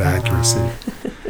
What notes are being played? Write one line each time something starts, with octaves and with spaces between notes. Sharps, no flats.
D3
B2
A#2